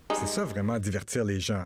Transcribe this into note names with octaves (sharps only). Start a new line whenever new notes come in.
G3 G#3 D#4